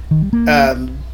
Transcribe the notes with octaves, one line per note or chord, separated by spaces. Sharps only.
D#3
G3
A#3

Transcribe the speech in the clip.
Um,